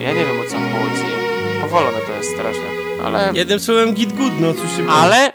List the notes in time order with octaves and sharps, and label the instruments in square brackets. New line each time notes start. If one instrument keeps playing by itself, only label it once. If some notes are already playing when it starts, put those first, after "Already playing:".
Already playing: [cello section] B2 A#3 C#4
G#4 B4
B2 G#3 C#4 F#4 A#4
G#2 D#3 F#3
A#4 C#5
F2 F3 B3 G#4 B4
F2 F3 A#3 C#4
A#2 G#3 B3
D#4 F#4
C#3 F3 B3 F4 G#4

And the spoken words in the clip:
Ja nie wiem o co chodzi. Powolone to jest strasznie. Ale... Jednym słowem git good, no cóż ci Ale powiem.